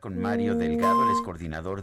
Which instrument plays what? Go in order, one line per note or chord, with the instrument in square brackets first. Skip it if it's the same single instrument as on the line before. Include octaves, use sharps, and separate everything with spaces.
[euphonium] A#3
[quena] C6